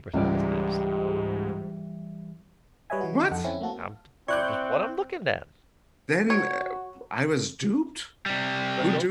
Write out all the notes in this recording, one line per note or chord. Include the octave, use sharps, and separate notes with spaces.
C#2 G#2 E3 G3 G4 D5
G3 B4 C#5 D#5 E5 G#5
E3 F#4
D3 D#4
F2 A4 F#5
C4 C#4 E4
A3 A#3 F#4 A4
C4 E4 D5 C#6 D6 F#6 G6
F#4 C#5
C3 G3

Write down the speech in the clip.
percent of the snaps. What? I'm, I'm just what I'm looking at. Then uh, I was duped. Swindled? Who